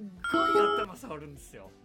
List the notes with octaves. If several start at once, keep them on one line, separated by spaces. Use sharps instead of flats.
F6
E4 E6
G#4